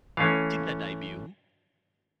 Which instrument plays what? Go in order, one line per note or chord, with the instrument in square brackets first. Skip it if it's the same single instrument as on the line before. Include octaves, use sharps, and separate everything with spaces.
[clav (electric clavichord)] E3 A3 C#4 F5